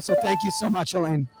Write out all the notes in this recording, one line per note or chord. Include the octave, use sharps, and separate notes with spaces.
D5
F5
A5